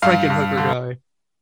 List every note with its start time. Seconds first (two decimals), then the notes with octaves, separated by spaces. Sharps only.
0.02 G2 F5
0.30 G2
0.58 D3